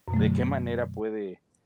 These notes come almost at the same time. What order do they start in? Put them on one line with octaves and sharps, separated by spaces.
F#2 B2 A3 F#3 D3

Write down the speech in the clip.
de qué manera puede